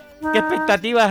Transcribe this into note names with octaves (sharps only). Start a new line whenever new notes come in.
D#4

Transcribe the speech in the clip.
¿Qué expectativas